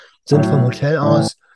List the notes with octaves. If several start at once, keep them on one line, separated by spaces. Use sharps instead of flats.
A2 F#3
A2 E3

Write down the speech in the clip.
sind vom Hotel aus